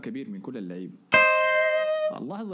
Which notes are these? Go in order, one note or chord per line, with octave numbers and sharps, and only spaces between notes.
C5 D#5